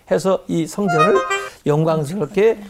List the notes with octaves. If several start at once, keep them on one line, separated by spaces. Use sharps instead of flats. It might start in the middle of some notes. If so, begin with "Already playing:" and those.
F5
D#5
C5
G4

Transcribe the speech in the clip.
해서 이 성전을 영광스럽게